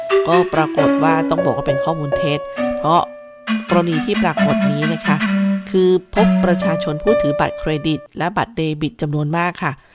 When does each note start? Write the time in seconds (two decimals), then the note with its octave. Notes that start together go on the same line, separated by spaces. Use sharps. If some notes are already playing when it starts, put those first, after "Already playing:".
Already playing: E5
0.10 G4
0.32 F#4
0.55 E4
0.78 C#4 C#5
1.08 B4
1.38 C#5
1.68 C#5
2.12 C#5
2.57 B3 D5
3.48 A3
3.69 G3
3.92 B3
4.15 A3
4.37 G3 E5
4.49 A3
4.60 G3
4.83 A3
5.05 G3
5.20 A3
5.27 G3
6.17 F#3 E5
6.62 D5
7.07 D5